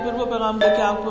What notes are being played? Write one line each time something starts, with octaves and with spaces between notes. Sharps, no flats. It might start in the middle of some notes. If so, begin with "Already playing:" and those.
Already playing: G4 C5 F5 A5
A4 D5 D#5 G5 B5